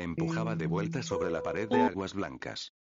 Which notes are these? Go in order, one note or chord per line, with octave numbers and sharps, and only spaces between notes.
E3
B4
B3 G#4 A5